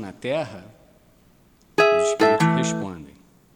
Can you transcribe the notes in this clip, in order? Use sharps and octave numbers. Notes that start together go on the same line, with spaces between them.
G#4 E5
A2 A4 E5
E3 A3